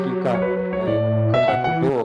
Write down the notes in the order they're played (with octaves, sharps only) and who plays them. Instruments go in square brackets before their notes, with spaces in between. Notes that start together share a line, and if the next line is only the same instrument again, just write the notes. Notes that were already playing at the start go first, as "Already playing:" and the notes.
Already playing: [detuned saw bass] F#3 [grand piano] G4
[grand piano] C#5
B4
B4
C#5
[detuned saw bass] A2 [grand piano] D5
[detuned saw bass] B2 [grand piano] E5
[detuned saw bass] A2 [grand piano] F#5
[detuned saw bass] B2
[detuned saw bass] E3 [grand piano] F#5